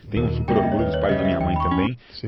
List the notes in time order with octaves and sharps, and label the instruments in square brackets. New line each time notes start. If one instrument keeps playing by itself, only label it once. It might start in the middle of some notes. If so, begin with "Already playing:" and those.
[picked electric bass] D#2 [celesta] A#4
[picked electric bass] C#3 G3 A#3 [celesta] G5
[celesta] E5
D#5
C#5
[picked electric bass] D#2 [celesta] B4
[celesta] C#5
E5
[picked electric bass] C#3 G3 [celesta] D#5
[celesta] E5
[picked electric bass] D#2 [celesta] G5
[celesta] B5
C#6
[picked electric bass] C#4